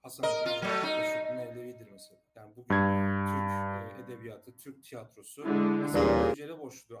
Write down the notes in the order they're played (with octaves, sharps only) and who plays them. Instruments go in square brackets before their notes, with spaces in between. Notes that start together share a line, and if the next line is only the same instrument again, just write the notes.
[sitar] A#4 D#5
F4
F#3 A3
D#4
[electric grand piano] G2 G#6
[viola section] D3 G#3 [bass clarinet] E4
[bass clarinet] D#2 [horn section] A#2 [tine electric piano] E3 G3 D4 [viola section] G#4